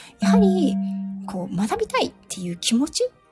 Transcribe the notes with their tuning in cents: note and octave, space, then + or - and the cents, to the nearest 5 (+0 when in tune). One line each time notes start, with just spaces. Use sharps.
G3 -15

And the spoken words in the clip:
やはりこう学びたいっていう気持ち、